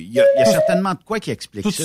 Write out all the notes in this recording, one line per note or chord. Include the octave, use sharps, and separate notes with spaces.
C#5
E5
D#5